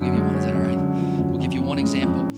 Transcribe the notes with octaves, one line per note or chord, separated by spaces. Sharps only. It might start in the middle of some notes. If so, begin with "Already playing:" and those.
Already playing: F#2 D3
G#3
C#4
F#2
D3
F3
F#2
F2
C#3
G#3
F2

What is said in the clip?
give you one. Is that all right? We'll give you one example